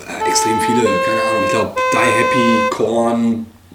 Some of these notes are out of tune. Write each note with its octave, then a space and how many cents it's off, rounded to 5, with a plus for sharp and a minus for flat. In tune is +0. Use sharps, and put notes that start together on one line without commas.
A4 -10
C5 +30
C5 -30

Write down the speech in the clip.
äh, Extrem viele, keine Ahnung, ich glaube, Die Happy, Korn,